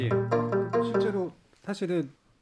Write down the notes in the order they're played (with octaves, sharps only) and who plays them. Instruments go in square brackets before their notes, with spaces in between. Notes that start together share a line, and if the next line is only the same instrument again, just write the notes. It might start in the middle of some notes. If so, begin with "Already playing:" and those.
Already playing: [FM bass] A#2
[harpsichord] G3
A#3 D4 F4
G3
A#3 F4
G3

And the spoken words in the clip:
예. 그 실제로 사실은